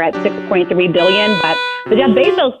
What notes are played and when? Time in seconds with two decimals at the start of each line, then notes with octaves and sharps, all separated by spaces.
0.13 F#3 D4 G4
0.97 B4
1.86 C3 F#4
2.24 F4 G4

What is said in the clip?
at 6.3 billion, but the Jeff Bezos